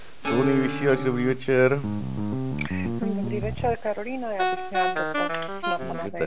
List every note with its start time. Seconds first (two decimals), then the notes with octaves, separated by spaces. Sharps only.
0.25 D3 C#4 A4 G#5
1.84 G#2
2.01 C2
2.17 G#2
2.32 C3
2.51 D2
2.70 F#2
2.85 A#2
3.02 G3
3.23 A#2
3.41 B1
3.57 D1
4.39 F#4
4.56 F#4
4.74 F#4
4.96 D#3
5.14 D4
5.29 E3
5.48 G3
5.63 F4
5.79 C3
5.94 E3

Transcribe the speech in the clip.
Svobodný vysílač, dobrý večer. Dobrý večer, Karolína. Já bych měla dotaz na pana Můžete.